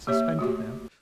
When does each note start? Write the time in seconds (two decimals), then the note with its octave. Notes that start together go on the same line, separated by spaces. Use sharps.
0.07 A#3 G4 C#5 E5
0.39 A3 F#4 G4